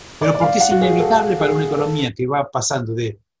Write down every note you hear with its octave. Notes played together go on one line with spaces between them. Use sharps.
D5
D5
F5
F#5
F#4
G#4
A4
G#4
A4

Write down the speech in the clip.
pero porque es inevitable para una economía que va pasando de,